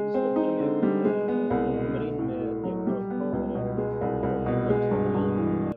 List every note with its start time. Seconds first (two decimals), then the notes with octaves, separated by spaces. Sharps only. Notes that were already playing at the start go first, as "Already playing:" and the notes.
Already playing: G#3
0.14 C4
0.36 D#4
0.60 D3
0.83 G3
1.04 G#3
1.28 B3
1.50 C2
1.74 B2
1.96 A3
2.18 A2
2.41 A2
2.63 F#3
2.87 G3
3.10 B3
3.33 C#2
3.55 B2
3.77 G#3
4.01 C2
4.23 C2
4.46 B2
4.70 G#3
4.91 G2
5.15 G2
5.37 E3